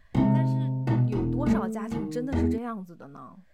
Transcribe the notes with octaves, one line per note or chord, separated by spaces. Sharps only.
C3 G#3
B2
E1
A3
D#3
E2